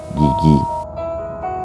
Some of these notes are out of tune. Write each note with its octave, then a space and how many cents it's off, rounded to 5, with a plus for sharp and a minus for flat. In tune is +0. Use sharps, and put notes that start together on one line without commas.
A#5 +15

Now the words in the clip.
gigi.